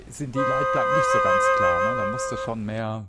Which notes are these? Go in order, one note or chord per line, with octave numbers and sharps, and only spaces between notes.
C5 B5 D#6